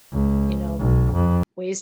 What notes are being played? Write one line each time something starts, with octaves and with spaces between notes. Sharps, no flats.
C#2
B1
F2